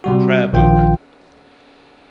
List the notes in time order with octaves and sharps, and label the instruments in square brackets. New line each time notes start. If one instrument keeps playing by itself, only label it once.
[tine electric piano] C3 G3 F#4
A#1 D#3 F4 G5